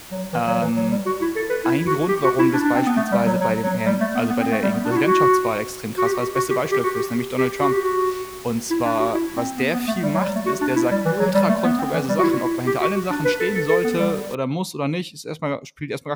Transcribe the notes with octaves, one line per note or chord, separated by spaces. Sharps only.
F#3
E3
F#3
E3
F#3
G3
F#4
E4
A4
B4
E4
F#4
G4
F#4
E4
D4
D4
C4
B3
A3
G3
F#3
F#3
F#3
G3
A3
B3
B3
C4
A3
G3
B3
D4
F#4
E4
F#4
F#4
G4
F#4
F#4
G4
G4
F#4
G4
G4
F#4
G4
F#4
E4
D4
F#4
E4
C4
B3
B3
A3
G3
F#3
G3
A3
F#4
D4
E4
G3
E3
F#3
G3
A3
B3
C4
E3
G3
F#4
E4
E4
G4
F#4
D4
B4
A4
A4
A4
B3
G3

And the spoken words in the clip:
Ähm, ein Grund, warum das beispielsweise bei dem Herrn, also bei der Präsidentschaftswahl extrem krass war, das beste Beispiel dafür ist nämlich Donald Trump. Und zwar, was der viel macht, ist, der sagt ultra kontroverse Sachen. Ob er hinter allen Sachen stehen sollte oder muss oder nicht, ist erstmal, spielt erstmal